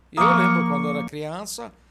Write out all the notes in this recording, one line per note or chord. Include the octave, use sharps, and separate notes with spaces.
F3 A#3 C#6 D#6